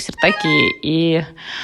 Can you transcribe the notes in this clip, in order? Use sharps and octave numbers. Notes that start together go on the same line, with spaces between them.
A#5
D#5
G#5
C6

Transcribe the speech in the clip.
сертаки и,